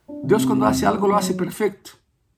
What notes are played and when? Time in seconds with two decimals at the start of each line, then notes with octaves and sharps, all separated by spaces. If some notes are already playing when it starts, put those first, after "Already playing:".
0.08 D4
0.23 C3
0.38 C3
0.53 C3
0.67 E2
0.82 G3
0.97 G3
1.12 F#3